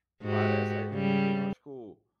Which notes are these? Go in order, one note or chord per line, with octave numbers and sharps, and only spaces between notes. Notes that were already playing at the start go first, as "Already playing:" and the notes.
G#2 F#4 G4
C#3 G3